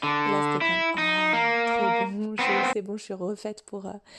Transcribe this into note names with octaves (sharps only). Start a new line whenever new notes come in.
D3
E4
D#4
A#3
B3 C4